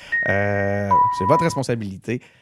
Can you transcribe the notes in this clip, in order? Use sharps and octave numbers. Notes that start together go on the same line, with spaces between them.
A#6
B5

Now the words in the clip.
euh, c'est votre responsabilité.